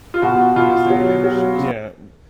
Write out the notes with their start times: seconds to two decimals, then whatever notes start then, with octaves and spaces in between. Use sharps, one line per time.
0.14 F4
0.22 B2 F#4
0.56 B2 F4
0.90 F#3
1.24 F#3